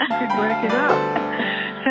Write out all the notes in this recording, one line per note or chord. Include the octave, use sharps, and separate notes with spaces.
D2 F5 A5
G5 B5
D2
F5 A5
G3
B4 D5
D3 A4 C5
D2
G3